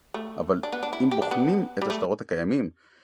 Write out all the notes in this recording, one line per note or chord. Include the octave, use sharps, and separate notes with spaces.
A3
D4
B3
D4
E4
G4
D4
B3
G3
A3